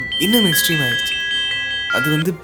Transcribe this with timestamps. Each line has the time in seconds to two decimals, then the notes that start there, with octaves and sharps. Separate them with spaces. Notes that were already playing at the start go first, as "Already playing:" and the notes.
Already playing: B6
0.12 G7
0.33 G7
0.52 G#6
0.72 E7
0.92 G#6
1.12 E7
1.31 G7
1.51 B6
1.71 G7
1.90 F6